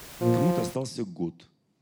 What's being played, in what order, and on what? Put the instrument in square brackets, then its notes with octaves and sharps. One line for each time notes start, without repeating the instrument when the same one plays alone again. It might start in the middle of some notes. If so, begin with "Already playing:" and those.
[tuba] A#2 [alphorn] F3